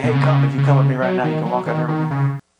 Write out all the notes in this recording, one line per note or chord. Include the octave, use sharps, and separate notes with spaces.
B2
C#3
C#3
F#3
D#3
F#3
D#3
D#3
C#3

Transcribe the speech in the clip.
hey, come, if you come with me right now, you can walk out here with me.